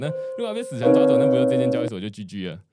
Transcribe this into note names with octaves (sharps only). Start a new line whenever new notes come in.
C5
C4 D#4 A#4 B4 C#5 F5